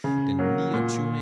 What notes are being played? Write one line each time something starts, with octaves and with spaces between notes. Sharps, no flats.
C#3
F#3 A#3
A#2